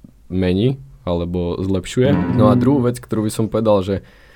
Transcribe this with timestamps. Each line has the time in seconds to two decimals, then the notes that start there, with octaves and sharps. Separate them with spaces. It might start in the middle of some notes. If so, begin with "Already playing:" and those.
2.05 G2
2.13 F2
2.21 G2
2.29 B2